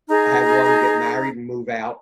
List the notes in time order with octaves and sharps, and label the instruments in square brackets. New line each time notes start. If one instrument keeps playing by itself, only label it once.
[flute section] D#4 G#4 A#5